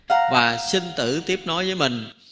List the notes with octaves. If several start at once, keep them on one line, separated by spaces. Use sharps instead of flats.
F5 F#5 A#5